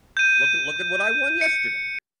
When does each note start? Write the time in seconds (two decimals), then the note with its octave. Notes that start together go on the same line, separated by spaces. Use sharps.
0.17 G6 D#7
1.41 C#7